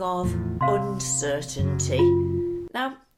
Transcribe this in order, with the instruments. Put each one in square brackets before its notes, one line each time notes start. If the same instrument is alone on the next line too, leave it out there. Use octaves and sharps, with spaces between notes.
[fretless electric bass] E2 A2 F3
[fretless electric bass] C3 [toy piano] F5 C6
[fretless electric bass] F#2 C#3 F#3
[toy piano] F4